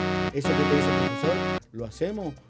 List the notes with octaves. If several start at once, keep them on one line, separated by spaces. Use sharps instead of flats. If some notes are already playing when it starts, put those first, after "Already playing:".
Already playing: F#2 D#3 F#3
F#2 D#3 F#3 C#4
F#2 D#3 F#3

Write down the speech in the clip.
Eso que te dice el profesor, lo hacemos